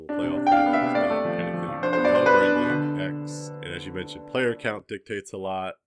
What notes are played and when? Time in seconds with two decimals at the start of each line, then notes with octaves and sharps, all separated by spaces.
0.09 D4
0.23 C3
0.37 D4
0.47 G5
0.51 D4 F5
0.66 B3
0.73 E5
0.81 C3
0.95 A3 D5
1.10 A3
1.25 F3
1.39 F3
1.54 F3
1.68 F3
1.83 D4 C5
1.93 C5
1.98 B3
2.05 D5
2.12 B2 C5
2.26 B3 B4
2.41 D4
2.55 B2
2.70 D3